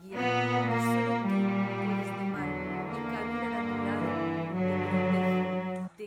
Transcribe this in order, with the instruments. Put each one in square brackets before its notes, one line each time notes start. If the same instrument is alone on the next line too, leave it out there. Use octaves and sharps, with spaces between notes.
[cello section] A#2 B3
A#3
A#2 G3
E2 D3 F#3
A#3
G2 D3
E3
G2 D3 F#3